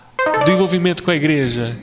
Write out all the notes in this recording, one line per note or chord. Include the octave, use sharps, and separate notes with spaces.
C5
D#4
A4
D5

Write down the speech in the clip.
do envolvimento com a igreja.